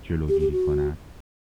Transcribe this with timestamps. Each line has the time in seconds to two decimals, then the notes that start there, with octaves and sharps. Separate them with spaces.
0.29 G4
0.40 G4
0.51 F#4